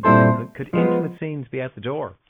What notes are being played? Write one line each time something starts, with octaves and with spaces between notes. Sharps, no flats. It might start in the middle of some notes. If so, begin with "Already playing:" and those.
A#2 G3 C4 E4 A4 C5
F3 G#3 B3